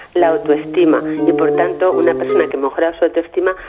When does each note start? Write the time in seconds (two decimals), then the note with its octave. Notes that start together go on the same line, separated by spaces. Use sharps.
0.18 D3
0.43 D#3
0.61 D#3
0.80 D#3
1.00 D#3
1.17 D3 D#4
1.55 F4
1.92 C3 G4
2.29 G#4